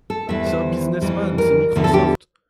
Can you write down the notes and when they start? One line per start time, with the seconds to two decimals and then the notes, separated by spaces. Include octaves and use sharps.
0.10 A4
0.29 E2 E3 G3 E5
0.46 C5
1.02 F2 E3 G3
1.38 A#4
1.76 E2 D3 F3
1.84 A4
1.94 G4